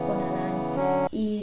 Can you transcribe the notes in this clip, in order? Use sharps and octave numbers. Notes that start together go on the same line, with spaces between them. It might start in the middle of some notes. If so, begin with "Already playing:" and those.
Already playing: C#3 E3 B3
D3 F#3 C#4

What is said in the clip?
con Adán y